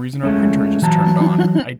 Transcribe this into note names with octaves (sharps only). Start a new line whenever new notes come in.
G#3 A3 C#4
E3 F#3 A5 A#5